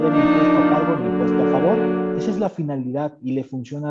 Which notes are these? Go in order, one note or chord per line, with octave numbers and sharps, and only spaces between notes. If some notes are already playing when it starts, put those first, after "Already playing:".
Already playing: F3 A#3 D4
D#4
D3 F#3 A#3 D4